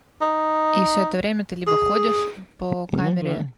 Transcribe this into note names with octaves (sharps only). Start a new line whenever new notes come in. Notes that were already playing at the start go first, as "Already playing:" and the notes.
D#4
G#4